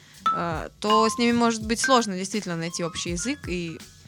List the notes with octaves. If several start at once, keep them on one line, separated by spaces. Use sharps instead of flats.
E6
C6
G6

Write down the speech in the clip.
э, то с ними может быть сложно действительно найти общий язык, и